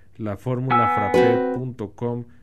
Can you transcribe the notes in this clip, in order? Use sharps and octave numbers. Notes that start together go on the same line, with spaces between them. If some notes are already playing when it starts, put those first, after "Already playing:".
B3 G#5 E6
C4 F#4 B4